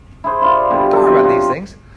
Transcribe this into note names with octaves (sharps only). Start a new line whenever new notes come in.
E4 G#4 C5
E4 F4 D5 F5
B2 D3 G3
F#3 G3
F#3 C4
F3 F#3 F4